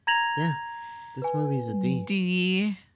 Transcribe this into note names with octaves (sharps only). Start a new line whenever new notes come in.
A#5 G#6 A#6 F7 F#7
B4 G#5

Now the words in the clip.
yeah, this movie's a D. D.